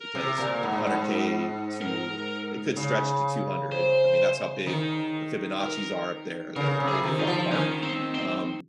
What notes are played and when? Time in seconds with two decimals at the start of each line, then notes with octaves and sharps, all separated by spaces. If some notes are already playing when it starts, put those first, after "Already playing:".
Already playing: A#4
0.15 C3
0.39 A#2
0.63 G#2
0.87 G#2
1.81 A#4
2.76 C#3
3.72 C5
4.67 D#3
5.61 A#4
6.56 C#3 A#4
6.80 C3
6.88 G#4
7.03 D#3
7.19 F4
7.27 F3
7.51 D#3 C#4
7.83 C4
8.15 C4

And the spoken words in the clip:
because 100k to it could stretch to 200. I mean that's how big the Fibonacci's are up there. They're really far apart um,